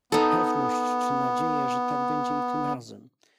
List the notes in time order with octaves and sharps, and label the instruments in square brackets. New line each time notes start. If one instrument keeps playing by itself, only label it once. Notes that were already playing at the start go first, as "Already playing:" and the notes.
[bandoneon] B3 [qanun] D#4 A4